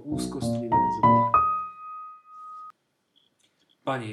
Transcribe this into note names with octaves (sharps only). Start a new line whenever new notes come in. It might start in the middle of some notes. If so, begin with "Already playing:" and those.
B1
A#2
B1 A#5
A#2 B5
D#6